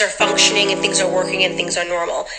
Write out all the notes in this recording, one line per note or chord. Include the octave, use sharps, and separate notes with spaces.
E3 G3 C#4 B4 D5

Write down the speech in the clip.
are functioning and things are working and things are normal.